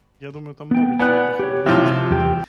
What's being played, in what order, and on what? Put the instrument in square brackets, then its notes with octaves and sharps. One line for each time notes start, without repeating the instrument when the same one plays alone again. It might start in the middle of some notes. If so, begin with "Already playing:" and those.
[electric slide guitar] B3 G5
[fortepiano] B3 F#6 [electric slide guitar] D5 F#5 G#5
[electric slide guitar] G4 C#5
[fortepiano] C3 F3
[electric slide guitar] E2 G4 G5